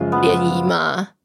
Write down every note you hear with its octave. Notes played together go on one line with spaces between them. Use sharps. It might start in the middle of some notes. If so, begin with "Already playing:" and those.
Already playing: F#2 C#3 F3 G#3 F4
B3